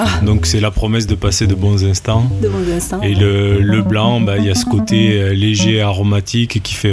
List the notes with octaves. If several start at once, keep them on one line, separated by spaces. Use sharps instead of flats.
F#2
E2
F#2
E2
E2
E2
F#2
F#2
G2
G2
F#2
G2
F#3
G3
F#3
G3
F#3
A3
B3
B3
A3
G3
F#3